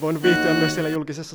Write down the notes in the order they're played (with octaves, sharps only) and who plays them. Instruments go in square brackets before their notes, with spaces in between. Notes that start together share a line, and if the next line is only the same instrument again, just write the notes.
[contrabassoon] D#2 [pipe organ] F#4 F#6